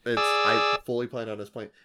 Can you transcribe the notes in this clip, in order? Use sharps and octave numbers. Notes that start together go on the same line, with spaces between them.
G#4 D5 E6